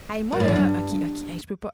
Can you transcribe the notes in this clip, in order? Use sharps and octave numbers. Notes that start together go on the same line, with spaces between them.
A#2
A2
E2
G2